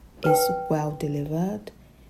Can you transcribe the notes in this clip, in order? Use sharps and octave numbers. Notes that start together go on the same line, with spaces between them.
B4 G5